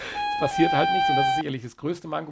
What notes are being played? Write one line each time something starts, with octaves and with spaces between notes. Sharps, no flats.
G#5
G5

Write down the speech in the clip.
Es passiert halt nichts und das ist sicherlich das größte Manko.